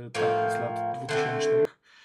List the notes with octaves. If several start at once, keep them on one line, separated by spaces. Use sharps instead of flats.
A2 F3 A#3
D3 A3 C4